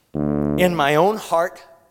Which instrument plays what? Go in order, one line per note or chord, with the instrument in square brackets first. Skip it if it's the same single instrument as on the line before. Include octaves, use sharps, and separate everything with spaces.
[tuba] D2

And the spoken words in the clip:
in my own heart,